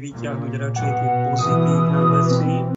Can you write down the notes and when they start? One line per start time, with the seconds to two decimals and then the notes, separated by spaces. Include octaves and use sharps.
0.10 A#2
0.76 B2 F#5
1.39 B2 E3 D#6
2.31 C4